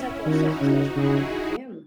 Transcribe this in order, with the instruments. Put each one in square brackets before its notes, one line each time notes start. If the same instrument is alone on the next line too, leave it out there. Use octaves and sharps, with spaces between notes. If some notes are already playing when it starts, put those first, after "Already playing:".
Already playing: [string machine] C#4 E4
[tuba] D#3 [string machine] D#4 F#4
[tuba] C#3 [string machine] D#4 F#4
[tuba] C#3 [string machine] E4 G#4